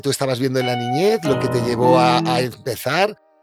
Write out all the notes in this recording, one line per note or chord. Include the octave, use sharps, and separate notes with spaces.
F#5
F1 B2 G#3 D#5
E3 A5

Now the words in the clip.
tú estabas viendo en la niñez lo que te llevó a, empezar?